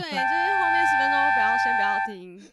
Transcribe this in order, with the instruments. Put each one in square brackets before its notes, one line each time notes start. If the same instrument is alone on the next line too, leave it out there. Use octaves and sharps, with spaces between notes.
[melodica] G5 A5